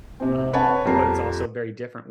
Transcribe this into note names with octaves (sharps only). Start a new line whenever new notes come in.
C3 C4
B4 C#5 F#5 A5
F2 G3 A#4 A5 A#5 C7